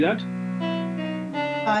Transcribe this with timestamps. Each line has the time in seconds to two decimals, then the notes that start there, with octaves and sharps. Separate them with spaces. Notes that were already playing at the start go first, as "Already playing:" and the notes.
Already playing: B2 F#3
0.60 E4
0.97 D#4
1.34 C#3 F3 D4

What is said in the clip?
that? uh